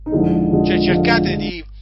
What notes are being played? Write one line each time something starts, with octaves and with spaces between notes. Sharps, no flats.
D#4
F2 D3 F3 G#3 E4
F2 D3 F3 G#3
F2 D3 F3 G#3 F4
F2 D3 F3 G#3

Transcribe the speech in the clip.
Cioè cercate di,